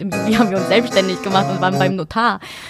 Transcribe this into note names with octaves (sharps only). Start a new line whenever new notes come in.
A1 D#3 E3 C#4 G#5 D#6
D3 F3 A#3 D#6
B2 E3 F#3 C4
B3 C4 G4 A4 C5 C#5
C#3 F3 A3 F4
C#3 A#3 G5